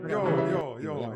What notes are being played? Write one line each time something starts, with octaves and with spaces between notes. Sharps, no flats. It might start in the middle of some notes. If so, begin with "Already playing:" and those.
Already playing: B2 F#3
C#3 E3 G3
E5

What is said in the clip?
Käy joo, hakee, joo, kyllä, joo, joo.